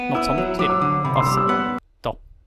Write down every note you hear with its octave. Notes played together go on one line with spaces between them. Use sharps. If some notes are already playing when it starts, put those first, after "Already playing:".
Already playing: B3
E4 E6
F#3
F#3 D6
E6
D3 D6
C3 B5
C6
E6
G3 D6
E6
B3 F#6